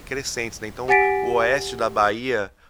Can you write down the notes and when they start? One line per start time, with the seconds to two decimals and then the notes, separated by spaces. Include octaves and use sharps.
0.88 G4 F#5 G#5 A6 B6 D7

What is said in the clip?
crescentes. Né? Então, o oeste da Bahia